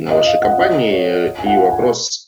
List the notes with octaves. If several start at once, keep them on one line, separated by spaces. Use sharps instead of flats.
D#5
F5
F#5
D#5
C#5
G#5
F#5
F5
G#5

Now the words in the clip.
на вашей компании, и вопрос,